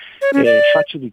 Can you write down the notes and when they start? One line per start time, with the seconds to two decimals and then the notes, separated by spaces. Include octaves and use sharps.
0.22 C#5
0.33 C#4
0.45 D5